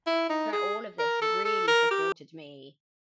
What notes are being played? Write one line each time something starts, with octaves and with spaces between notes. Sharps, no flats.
E4
D#4
G#4
A#4
A4
A4
A#4
G4